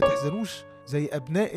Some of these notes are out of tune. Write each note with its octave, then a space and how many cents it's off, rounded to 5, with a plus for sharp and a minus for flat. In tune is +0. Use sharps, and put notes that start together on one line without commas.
C#5 +0 D6 +0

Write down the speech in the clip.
تحزنوش زي أبناء